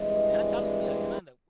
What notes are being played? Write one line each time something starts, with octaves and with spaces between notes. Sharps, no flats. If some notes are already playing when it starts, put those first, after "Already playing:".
Already playing: G2 E3 G#3 C4 D#5
D5